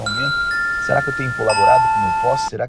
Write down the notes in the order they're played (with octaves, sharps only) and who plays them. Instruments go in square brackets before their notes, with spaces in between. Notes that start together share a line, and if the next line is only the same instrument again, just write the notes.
[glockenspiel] F6
A6
A5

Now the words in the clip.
momento. Será que eu tenho colaborado como eu posso? Será